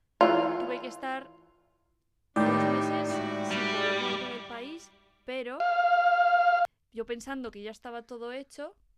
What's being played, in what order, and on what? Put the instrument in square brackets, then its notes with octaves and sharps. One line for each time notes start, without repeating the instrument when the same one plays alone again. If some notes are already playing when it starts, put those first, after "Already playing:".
[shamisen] E3 F4
[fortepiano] A2 D#3 [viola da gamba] G3 D4 D#4 [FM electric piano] D5 G5
[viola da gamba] G#2 E4 F#4
[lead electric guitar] G3
[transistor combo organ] F5